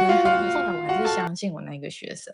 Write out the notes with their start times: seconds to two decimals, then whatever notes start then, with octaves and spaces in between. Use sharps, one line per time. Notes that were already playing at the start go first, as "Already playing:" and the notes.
Already playing: F#4 F#5
0.09 F4 F5
0.25 F4 F5
0.89 F#4 F#5
1.05 A4 A5